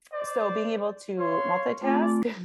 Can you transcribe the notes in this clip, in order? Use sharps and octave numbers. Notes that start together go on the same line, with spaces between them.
C5 D5
C#5 F5 C6
A3 C4 F4 G#4 D5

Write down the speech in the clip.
so being able to multitask